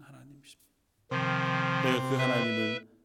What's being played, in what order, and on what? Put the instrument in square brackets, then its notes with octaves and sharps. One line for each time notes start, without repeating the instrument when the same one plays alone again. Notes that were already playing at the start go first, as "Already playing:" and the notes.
[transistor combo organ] C3 [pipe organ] D#3 F3
[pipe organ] B4 E5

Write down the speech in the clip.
하나님이십니다. 내가 그 하나님을